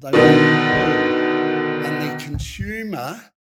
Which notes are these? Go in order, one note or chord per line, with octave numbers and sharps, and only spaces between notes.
B2 D3 D#3